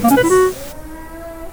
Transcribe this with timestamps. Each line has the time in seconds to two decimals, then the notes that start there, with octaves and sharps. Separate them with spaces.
0.04 A#3
0.10 C#4
0.17 B4
0.23 E4
0.30 F#4